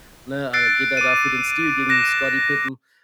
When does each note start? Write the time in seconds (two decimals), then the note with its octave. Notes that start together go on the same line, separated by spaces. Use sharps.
0.53 E6 F#6 A6 C7 D7
0.97 D6 D#7
1.89 F#6 A#6 D#7 E7